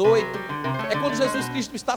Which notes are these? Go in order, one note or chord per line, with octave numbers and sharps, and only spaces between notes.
C3 B4
F#3
G3
D3
C3 A#4
C5
A3 C#5
D3 D5
A3 D5
G#3 C#5
C5
B2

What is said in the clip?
8. É quando Jesus Cristo está